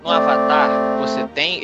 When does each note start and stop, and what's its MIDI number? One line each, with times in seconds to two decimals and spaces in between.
0.07 1.24 57
0.07 1.24 60
0.07 0.94 74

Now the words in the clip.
No Avatar, você tem.